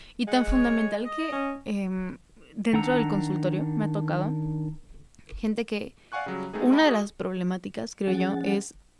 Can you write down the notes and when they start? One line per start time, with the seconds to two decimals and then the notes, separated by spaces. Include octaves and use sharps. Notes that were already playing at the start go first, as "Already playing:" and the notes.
0.27 G#3 F#5
0.51 C#5
1.05 D#5
1.32 C#4
2.73 D#3 D4 F#5 A#5 E6
6.12 D5 F5 F#5 G#5 C#6 F#6
6.26 C#3 F#3 G3
6.53 G#3 A3 B3 C4 D#4 G#4
6.72 D#5 G5 A5 B5
6.85 F#4 G#4 A4 D#5
8.08 F3 C#4 G#4 F#5 A6